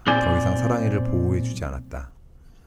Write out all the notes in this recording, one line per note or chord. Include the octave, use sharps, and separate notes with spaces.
B1 A#2 C4 C5 D5 G#5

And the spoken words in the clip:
더 이상 사랑이를 보호해 주지 않았다.